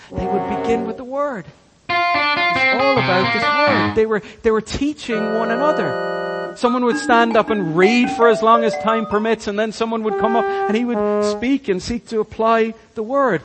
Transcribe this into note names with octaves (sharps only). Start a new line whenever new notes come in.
F#2 C3 F#3
F4
D4
F4
C4
G#4
C3
A#3
D4
G#2
F3 G3 D#5 F#6
D#6
D4
E4
G#5
D4
F#5
C#4
E5
D5
F#5
D#6
A#5
G4
G#3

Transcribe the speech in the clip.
They would begin with the Word. It was all about this Word. They were, they were teaching one another. Someone would stand up and read for as long as time permits and then someone would come up and he would speak and seek to apply the Word.